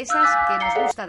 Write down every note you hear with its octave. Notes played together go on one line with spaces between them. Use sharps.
F5 E6 F#6 G6
G#5 D6 F#6 A6 B6
F5
A#5 C7 C#7 G7
G#4 A4 D5 F5 F#5